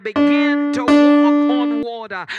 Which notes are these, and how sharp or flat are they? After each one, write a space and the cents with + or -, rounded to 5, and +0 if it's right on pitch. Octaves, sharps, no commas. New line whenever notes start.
D4 -25
D4 -10